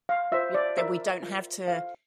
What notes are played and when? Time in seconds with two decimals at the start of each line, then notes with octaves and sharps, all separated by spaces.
0.09 F5
0.32 F4 C5 E5
0.55 D5
0.78 F4 A#4 E5
1.23 F4 A#4
1.68 F4 A4 C5 F5